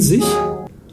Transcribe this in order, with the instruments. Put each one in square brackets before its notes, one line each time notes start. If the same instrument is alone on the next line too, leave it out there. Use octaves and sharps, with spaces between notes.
[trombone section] D#2 D#3 F#3 G#4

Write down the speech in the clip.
sich